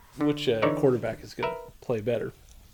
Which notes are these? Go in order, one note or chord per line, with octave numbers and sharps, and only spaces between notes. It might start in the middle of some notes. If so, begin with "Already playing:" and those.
D3
D3 E3 D#4 C#5 D5 E5
A#4 B4 E5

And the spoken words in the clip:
which uh, quarterback is gonna play better.